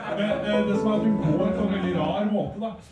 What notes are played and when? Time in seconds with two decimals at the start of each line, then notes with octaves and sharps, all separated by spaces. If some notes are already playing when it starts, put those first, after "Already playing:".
0.09 E3 D#5
0.30 C#2 C#5
0.53 G#3 B4
0.74 C#3 A4
0.96 E3
1.18 C#2
1.40 F#3 C#5
1.61 F#2
1.83 F#2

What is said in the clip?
eh, eh, det som er at hun går på en veldig rar måte, da.